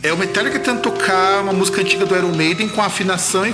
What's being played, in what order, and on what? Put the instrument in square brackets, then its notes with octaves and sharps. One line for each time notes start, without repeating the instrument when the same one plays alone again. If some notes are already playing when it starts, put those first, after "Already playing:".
[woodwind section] F4 G4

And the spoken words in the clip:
É o Metallica tentando tocar uma música antiga do Iron Maiden com a afinação e